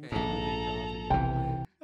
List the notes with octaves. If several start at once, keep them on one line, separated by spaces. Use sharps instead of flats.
A#1 G#2 A4 A#5
B1 C3 E3 B3 G5